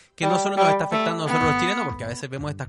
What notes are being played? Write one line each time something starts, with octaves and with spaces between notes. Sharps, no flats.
G3
G3
A3
B3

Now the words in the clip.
que no solo nos está afectando a nosotros los chilenos, porque a veces vemos estas